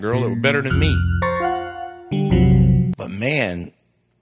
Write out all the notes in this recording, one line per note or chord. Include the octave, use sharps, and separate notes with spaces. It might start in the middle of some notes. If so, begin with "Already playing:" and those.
A#2
C2 F2 F6 F#6
C5 A#5 C#6 A6
F4 F5 F#5
D3 G3
A#1 F2 C3 F3 F#3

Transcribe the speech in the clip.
girl, that were better than me. But man,